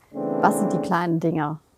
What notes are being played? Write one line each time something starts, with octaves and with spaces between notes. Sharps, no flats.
C#3 E3 A3 B3 C4 D4